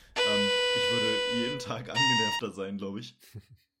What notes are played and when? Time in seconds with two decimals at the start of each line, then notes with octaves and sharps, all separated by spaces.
0.16 B4
1.95 A#5